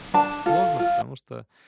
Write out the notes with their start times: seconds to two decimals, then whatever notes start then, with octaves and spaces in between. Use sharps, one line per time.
0.14 D4 A5
0.46 F4 A4
0.79 F4